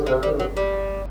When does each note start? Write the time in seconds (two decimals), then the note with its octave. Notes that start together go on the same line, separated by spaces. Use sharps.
0.07 G#3
0.23 G3
0.40 F#3
0.57 G3